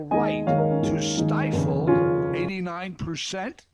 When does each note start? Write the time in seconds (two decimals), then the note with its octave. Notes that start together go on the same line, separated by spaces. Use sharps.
0.11 D#2 D#3 G#3 D#5 G#5
0.47 D#2 D#3 G#3 C#5 F5
0.58 A#4 D#5
0.71 C#4
0.82 D#2 D#3 G#3
1.17 D#2 D#3 G#3 D#4
1.53 F1 D#2 C#3
1.87 C#3 C#4 F4